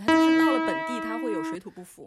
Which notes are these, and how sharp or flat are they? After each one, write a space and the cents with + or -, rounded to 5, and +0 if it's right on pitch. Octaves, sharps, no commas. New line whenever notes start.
E4 -40